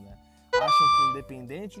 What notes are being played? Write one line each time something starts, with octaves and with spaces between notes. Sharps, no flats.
B4
D#5
D6